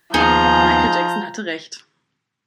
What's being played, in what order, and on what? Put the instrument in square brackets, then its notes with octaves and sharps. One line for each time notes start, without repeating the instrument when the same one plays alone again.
[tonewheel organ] D#2 B3 F5 [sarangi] F3 [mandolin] D#4 G#4 [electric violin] A#5 G6